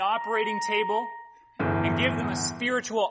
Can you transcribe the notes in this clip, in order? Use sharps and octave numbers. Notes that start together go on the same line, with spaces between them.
A#5
G1 E2 A2 B3